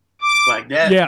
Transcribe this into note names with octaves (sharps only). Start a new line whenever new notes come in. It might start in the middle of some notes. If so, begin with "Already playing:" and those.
D6